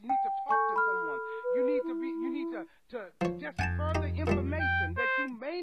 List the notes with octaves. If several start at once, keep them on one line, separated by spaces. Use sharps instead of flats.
G5
A4 G#5 C#6 G6
B5 F6
B4
E4
F3 C#5
F2 F#5 G#5 A5
D#4 G4 A#5
A#2 G3 D4
G5
C5